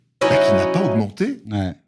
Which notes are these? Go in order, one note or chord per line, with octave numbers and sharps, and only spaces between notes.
F#3 C#4 D#4 E4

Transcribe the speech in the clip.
bah, qui n'a pas augmenté Ouais.